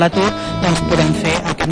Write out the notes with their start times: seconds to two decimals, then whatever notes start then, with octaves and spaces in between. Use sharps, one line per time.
0.13 G#2 E4
0.47 A1
0.81 D#2
1.15 G#3